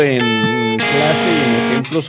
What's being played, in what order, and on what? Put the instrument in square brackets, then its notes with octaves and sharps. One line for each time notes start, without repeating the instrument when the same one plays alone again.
[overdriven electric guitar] A4
A#3 G#4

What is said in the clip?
en clase y en ejemplos